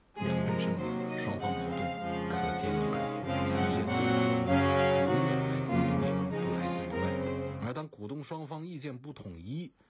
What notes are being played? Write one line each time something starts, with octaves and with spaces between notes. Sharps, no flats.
C3 F3 G#3 G#4
A#4
C3 D#3 F#3 A#3 C5
D#5
C#3 F3 G#3 C4 F#5
F5
F2 C#3 F3 G#3
F#5
C3 D#3 G#3 C#4
F5
F#2 C#3 F3 G#3 C4 F5
F#5
A#2 F#3 C4 F#5
F#2 C#3 F#3 C#4 F5
F5
C3 D#3 F#3 F#4
F2 C#3 F#3 A#3 F4
C#4
C#3 F3 G#3 C4 D#4
F4
F#2 C#3 G#3 C4 A#4
C5